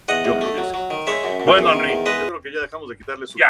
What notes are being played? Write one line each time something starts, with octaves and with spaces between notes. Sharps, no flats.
E2 D#5 F#5
E2
A3
F#3
F#3
D#3
G#3 C#5 E5
F#2
F#2
E2
D#3
E2
G#3 B4 D#5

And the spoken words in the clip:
yo Así creo que es. sí. Bueno, Henry, Yo creo que ya dejamos de quitarle su Ya.